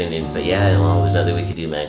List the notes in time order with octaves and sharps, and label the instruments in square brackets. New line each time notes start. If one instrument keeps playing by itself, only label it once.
[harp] D2
G2
F5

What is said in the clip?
And it's like, yeah, well, there's nothing we could do, man.